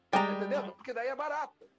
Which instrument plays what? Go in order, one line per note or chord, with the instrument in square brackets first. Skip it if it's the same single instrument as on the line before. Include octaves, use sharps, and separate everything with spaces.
[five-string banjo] G3 G#3 [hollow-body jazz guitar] G5 A#5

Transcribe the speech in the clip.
Tá entendendo? Ah. Porque daí é barato.